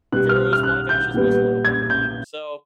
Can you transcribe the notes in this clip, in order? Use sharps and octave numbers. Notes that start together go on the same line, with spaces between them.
B2 G3 B3 F#6
F6
F6
F#6
G6
A#2 G3 B3
G#6
G6